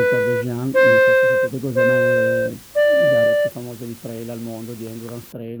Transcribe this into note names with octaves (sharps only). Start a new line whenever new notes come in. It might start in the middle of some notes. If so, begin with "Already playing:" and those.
Already playing: B4
C5
C5
D5